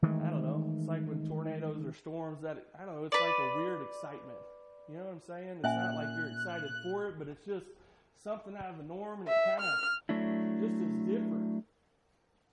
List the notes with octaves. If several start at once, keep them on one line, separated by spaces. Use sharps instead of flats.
D#3 E3 G#3 A3
B4 D5
A#2 C#4 E5 G#5 F#6
E5
F6
F#3 A3 D4 E4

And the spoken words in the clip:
I don't know, it's like when tornadoes or storms, that, I don't know, it's like a weird excitement. You know what I'm saying? It's not like you're excited for it, but it's just something out of the norm, and it kind of just is different.